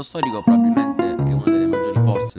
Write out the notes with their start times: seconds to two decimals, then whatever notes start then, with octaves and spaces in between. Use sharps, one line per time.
0.23 A#5
0.47 A#3
0.77 C#4
0.99 F4
1.19 C#2
1.47 E4
1.73 B4
1.96 A#2
2.15 B4